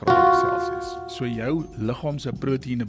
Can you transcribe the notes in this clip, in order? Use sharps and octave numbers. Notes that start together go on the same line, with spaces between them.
F4 F#4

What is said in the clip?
grade Celsius. So jou liggaam se proteïene